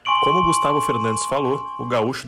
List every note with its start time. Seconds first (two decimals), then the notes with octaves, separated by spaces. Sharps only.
0.05 G#5 C6 C#6 D7 F#7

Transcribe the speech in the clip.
Como o Gustavo Fernandes falou, o gaúcho